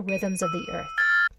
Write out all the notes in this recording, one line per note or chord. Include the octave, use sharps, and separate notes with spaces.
D#7
E6
F6 G#6 A6